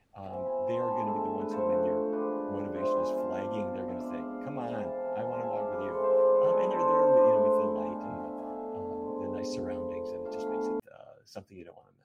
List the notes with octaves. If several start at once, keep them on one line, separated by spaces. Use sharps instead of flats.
C3 F3 B3 E5 G#5
G#5 B5
A5 C6
A5
A2 G#3 D4 G#5 B5
E5 G#5
B4
D3 F3 A3 C4 A4 C5
C3 G#3 D4 B4 D5
C3 F3 B3 C5 E5
G#5 B5
F5 A5
C3 F3 B3 D4 D5 F5
E5
B2 G#3 B3 D5 F5
D5 F5
F5
G#5
C3 E3 B3 F5 A5
F5 A5
G#5 B5
G#5
C3 E3 G#3 B3 F5 A5
E5 G#5
D5 F5
B4 D5
G#2 E3 G#3 A4 C5
C5 E5
B4 D5
A4 C5
A4
B2 B3 D4 G#4 B4
A4 C5
A4 C5
C5
A2 G#3 D4 B4 D5
C5 E5
B2 A3 D4 G#5
F5
E5 G#5
B2 A3 D4 E5 G#5
B2 G#3 C4
D3 F3 B3
B2 A3 D4 F5 A5
G#5 B5